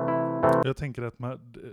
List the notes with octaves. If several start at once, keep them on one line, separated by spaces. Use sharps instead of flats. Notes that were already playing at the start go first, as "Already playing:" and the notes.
Already playing: C3 E3 A3
E4
C3 E3 A3 C4